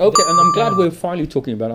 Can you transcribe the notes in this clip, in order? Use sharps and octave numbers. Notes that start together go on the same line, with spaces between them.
D6